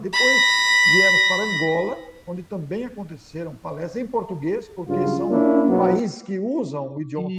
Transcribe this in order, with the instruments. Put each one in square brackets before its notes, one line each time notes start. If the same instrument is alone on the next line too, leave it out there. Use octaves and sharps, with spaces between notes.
[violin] B5 A#6
[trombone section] G2 C#3 F#3 F4
A#3 C#4 D4 E4
B1 F#3 B3